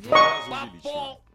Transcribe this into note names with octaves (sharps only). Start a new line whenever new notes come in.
D#5 C#6